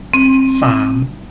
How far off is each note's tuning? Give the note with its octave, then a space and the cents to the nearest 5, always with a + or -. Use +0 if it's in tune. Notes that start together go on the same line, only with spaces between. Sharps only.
C4 +25